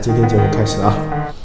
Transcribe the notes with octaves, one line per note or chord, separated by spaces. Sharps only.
D#3
B3
D#3
D#3
D#3
D#3
D#3
D3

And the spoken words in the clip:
今天节目开始啊，